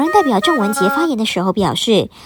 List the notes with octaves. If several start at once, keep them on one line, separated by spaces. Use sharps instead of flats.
D#5
D#5
C#4
C#4